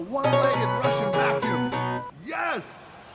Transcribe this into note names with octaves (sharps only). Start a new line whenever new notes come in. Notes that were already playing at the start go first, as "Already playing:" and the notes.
B2 F#3 C#4 D#5
C#5
C#5
B2 F#3 C#4 B4
C#3 E3 A#3 C#5
C#3 E3 A#3
B2 F#3 B3 B4
B2 F#3 B3 D#4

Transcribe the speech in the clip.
one-legged Russian vacuum. Yes.